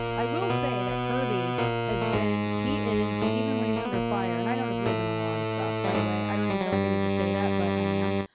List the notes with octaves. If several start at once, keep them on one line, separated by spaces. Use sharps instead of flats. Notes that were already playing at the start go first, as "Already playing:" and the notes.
Already playing: A#2 A#3
A#3
B2 B3
A#2 A#3
A3
G#2 G#3
A2 A3
A#3
B3
A#2 A#3
A2 A3
G3
G#2 G#3
G3
F#3
G2 G3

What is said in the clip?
I will say that Kirby has been, he is, even when he's under fire, and I don't agree with him on a lot of stuff, by the way. I don't even feel like I need to say that, but I am.